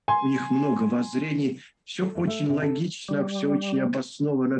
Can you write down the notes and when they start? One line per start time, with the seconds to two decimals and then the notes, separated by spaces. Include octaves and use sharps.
0.08 G#5 C6
2.02 A4
2.15 F2
2.27 A3
2.49 C3
2.62 A4
3.09 G3